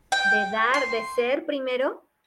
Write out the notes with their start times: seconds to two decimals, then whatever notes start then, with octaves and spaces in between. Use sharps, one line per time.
0.12 G5
0.74 C6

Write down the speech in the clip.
dar, de ser primero